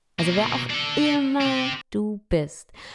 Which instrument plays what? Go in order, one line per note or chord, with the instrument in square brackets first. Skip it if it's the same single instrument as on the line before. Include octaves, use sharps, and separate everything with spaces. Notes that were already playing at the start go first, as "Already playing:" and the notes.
[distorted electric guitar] B2 A#3
D4 A4
C4 G4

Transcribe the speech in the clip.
Also wer auch immer du bist,